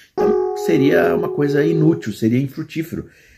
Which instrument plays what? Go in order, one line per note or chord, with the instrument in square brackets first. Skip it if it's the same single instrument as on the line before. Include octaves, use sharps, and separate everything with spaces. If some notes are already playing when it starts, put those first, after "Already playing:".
[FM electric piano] F#4 G#4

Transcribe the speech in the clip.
Então seria uma coisa inútil, seria infrutífero.